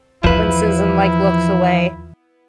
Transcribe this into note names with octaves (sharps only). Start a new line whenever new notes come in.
E2 F3 E4 B4